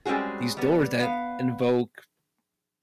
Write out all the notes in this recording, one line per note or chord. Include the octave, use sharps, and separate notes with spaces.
G3 G#3 C4 C#4 F#4 G#4
G3 B3
B3 F5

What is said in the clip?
these doors that invoke